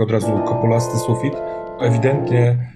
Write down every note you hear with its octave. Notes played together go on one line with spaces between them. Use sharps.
A#2 E3 D4 G5
D#5 A5 A#5
A4 B4 C5 D#5
E5 F5
C#3
D#3 F3 A4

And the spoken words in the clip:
od razu kopulasty sufit, ewidentnie